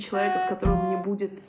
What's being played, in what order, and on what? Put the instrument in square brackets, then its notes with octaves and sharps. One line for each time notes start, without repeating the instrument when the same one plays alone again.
[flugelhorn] F#4
[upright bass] F3 [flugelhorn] F4